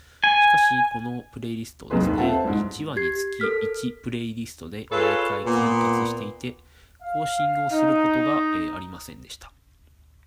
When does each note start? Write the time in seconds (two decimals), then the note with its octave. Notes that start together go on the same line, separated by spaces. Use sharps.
0.24 G#5
1.90 B1 E2 C3 G#4 B4 C6
2.03 D#2 B4
2.18 C4 F4 A4 E5 F#5 A5
2.33 C5
2.44 C2 G#2
2.96 G4 G#6 C7
3.40 A4 A#4 F6 B6
4.91 F4 G#4 A4 B4 C#5
5.44 A#2 B3
7.02 F5
7.71 D#4